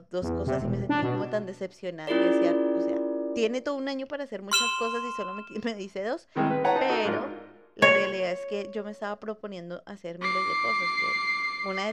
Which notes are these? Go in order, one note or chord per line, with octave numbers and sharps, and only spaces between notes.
E2
C3
E1
D4
B2
C#4 E4 F4 G#4 A#4 D5
C6 F6 E7 G7
A2 C3 D#3 G3 G#3
B4
B4 C#5 F#5 A5 A#5
D#4 A5
D#4 F#4 A4 D#5
G#2 D4 F4 A#4
C#5
D6 C7